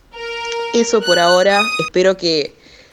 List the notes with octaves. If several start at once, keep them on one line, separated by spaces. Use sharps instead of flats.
A#4
F#6
D#6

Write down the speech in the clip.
eso por ahora, espero que